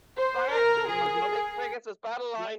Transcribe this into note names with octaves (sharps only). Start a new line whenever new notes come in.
C5
A#4
G#4